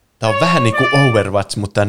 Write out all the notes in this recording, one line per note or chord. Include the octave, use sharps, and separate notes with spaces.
C#5
D5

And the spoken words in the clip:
tämä on vähän niin kuin Overwatch, mutta